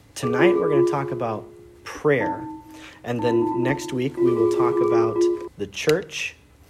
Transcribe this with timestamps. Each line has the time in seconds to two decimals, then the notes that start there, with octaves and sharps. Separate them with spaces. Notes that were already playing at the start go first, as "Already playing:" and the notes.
0.23 G#4
0.39 F4
0.56 G#4
0.73 F4
2.20 D#4
3.19 D#4
3.30 F4
3.42 D#4
3.52 F4
3.63 D#4
4.17 F4
4.27 G#4
4.37 F4
4.46 G#4
4.54 F4
4.63 G#4
4.72 F4
4.82 G#4
4.91 F4
5.16 F4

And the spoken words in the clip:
Tonight, we're going to talk about prayer. And then next week, we will talk about the church